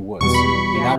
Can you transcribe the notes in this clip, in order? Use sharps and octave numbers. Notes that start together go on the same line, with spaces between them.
E2 B2 G3 C#6
B5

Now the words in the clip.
the Woods, mm, and that